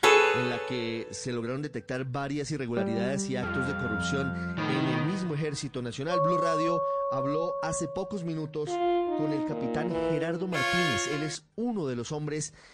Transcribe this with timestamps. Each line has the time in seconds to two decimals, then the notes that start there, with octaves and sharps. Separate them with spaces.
0.03 G#4 A4 B4 C#5
2.77 G3
3.43 F2 F5
4.58 A2 D#3 B3
6.08 C#5 C#6
8.67 F4
9.08 D#4
9.50 A#2
9.89 E3
10.53 F4 C#5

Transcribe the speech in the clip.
en la que se lograron detectar varias irregularidades y actos de corrupción en el mismo Ejército Nacional. Blue Radio habló hace pocos minutos con el capitán Gerardo Martínez. Él es uno de los hombres